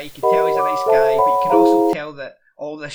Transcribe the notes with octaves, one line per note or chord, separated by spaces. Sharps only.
G4 A#4 D#5 F#5 B5
C#5 F#5 B5 D6
A4 C5 E5 A5
C#5 F#5 B5
E4 G#4 C5 F5 A#5